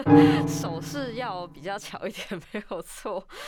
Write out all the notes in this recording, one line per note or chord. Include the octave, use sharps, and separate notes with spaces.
A1 D2 D3 D#3 G#5